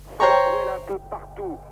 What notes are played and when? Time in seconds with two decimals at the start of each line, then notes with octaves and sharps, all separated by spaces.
0.20 C5 C#5 G5 A#5 C#6